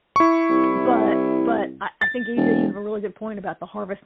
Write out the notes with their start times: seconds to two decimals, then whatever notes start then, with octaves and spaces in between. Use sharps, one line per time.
0.16 E4 C#6
0.50 C2
2.02 A6
2.37 E1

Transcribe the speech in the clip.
But but I, I think AJ, you have a really good point about the harvest